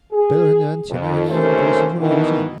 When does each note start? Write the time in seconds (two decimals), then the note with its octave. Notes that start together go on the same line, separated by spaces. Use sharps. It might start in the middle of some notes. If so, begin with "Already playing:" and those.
0.12 G#4
0.90 F2
1.30 D#2 C3 A3 C#4 A#4 C5
1.99 B2 D#3 E3